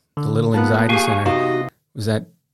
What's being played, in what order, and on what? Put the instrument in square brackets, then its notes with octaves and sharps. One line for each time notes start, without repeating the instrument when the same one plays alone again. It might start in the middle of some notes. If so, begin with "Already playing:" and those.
[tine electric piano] D3
[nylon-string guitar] A#3 F4 [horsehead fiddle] B3 [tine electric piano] A5 F#6
[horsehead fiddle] G4 G#4 [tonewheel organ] F5 G#5 C#6
[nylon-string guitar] C3 B3 F5 [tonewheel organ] D#4 F#4 [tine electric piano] G4 [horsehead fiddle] D#5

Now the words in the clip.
the Little Anxiety Center, was that